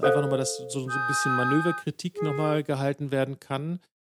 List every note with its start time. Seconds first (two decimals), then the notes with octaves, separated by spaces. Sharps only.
0.03 A4 C5 F5
0.89 G#5 D#6 G6
2.15 G#4